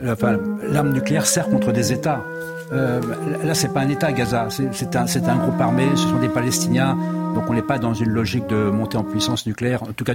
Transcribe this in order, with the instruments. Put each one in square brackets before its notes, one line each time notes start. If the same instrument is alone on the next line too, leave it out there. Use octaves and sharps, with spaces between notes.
[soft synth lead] G#3 [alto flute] A#4
[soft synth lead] G#3
[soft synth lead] G#3 [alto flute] A4
[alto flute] A#4
B4
C#5
C5
C#5
[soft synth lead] G#3 [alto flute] C5
[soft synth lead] D3
D#3
[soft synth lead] E3 [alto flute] B4
[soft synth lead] D#3 [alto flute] A#4
[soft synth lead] E3 [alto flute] A4
[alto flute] G#4
[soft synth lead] E3
[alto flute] G4
[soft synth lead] E3 [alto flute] G4
[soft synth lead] F#3
G3
F#3
G3
F3
F3
[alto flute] E4
D#4
E4
D#4
D4
D#4
[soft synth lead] F3 [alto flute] D#4
[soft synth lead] F#2
[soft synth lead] G2 [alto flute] C#4
[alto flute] D4
D#4